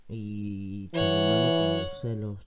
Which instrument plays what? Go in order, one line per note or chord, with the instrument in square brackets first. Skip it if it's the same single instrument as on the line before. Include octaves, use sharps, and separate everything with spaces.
[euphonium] E3 [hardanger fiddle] C#5 F#5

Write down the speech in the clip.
Y tan humano como los celos,